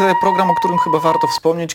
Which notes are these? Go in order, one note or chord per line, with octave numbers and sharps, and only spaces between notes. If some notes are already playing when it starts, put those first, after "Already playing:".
Already playing: A#5
B5
B5
A#5